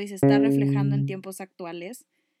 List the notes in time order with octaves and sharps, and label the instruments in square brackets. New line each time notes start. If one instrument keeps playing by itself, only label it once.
[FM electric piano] C#3